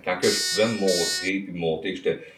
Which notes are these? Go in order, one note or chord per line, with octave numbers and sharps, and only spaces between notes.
F#4
F#4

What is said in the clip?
Quand que je pouvais me montrer puis me montrer que j'étais,